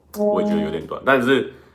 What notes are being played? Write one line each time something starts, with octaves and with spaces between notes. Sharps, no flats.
G#3